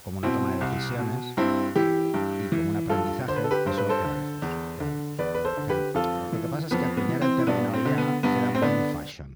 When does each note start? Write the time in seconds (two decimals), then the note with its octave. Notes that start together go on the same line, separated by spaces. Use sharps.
0.23 B2 C4 E4
0.61 C2
0.99 B2
1.37 G2 C4 E4
1.76 E3 E4 G4
2.14 G2
2.52 E3
2.89 G2 F4 A4
3.28 D3 C5
3.36 B4
3.44 A4
3.51 G4 B4
3.66 G2 C5
3.77 B4
3.89 A4 C5
4.05 D3
4.42 E2
4.80 D3
5.18 E2 B4 D5
5.35 B4
5.45 A4 C5
5.57 D3
5.70 G4 B4
5.94 F2 F4 A4
6.32 E3
6.71 F2 B3
6.97 B3
7.09 E3
7.21 C4
7.39 E4
7.47 G2 B3 D4
7.73 C4
7.85 D3
7.98 B3
8.23 G2 B3
8.55 C4
8.62 D3 B3 D4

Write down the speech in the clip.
como una toma de decisiones y como un aprendizaje, eso queda lejos, queda lejos. O sea, lo que pasa es que acuñar el término IA queda muy fashion,